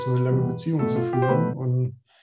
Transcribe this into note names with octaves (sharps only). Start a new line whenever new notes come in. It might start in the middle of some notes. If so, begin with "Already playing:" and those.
Already playing: B4
E2 B2 G3
B2 A3 A4
F4
G4
C5
B2 A3 B4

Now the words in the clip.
so eine lange Beziehung zu führen? Und